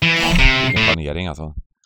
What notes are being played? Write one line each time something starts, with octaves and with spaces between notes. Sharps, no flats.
E3
C3
A2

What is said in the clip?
Oh, vilken planering alltså.